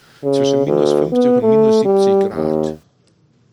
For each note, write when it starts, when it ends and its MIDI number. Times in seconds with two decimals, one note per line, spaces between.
0.24 0.65 49
0.67 1.03 38
1.13 1.39 59
1.42 1.81 57
1.85 2.23 55
2.34 2.69 39